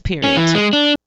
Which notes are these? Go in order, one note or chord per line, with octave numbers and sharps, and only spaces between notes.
C#4
E3
G#3
D4